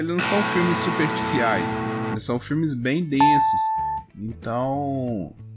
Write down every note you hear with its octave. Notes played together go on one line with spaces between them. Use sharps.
B1 A2
A5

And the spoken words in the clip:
Eles não são filmes superficiais. Eles são filmes bem densos. Então,